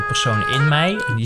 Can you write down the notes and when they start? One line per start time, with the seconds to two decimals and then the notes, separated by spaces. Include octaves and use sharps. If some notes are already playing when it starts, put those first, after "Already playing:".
Already playing: G#4
0.60 A#4
0.71 E4
0.95 B4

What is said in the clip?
persoon in mij. En die